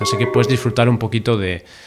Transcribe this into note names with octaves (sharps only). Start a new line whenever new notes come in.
G4
D#5
F#4
G#4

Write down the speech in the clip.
así que puedes disfrutar un poquito de,